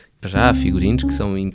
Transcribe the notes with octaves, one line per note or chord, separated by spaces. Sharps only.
C#2 C#3 C4
C#4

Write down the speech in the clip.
para já há figurinos que são